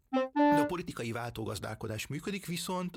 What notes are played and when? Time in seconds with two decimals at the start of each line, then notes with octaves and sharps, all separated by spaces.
0.14 C4
0.36 D4